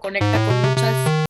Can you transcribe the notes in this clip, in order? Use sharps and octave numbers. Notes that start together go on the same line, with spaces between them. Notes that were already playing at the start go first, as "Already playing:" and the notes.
G#2
A2
B2
C3
C3
D#3